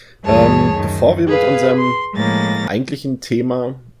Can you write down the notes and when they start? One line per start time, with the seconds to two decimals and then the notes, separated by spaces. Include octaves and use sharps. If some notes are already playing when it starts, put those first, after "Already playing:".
0.25 D2 G2 E3 G#4 C#5 A5
0.76 F#2 D#3
1.26 G#4 B4 F5
1.77 C6
2.15 A2 F3 G#3 A#3 A6 A#6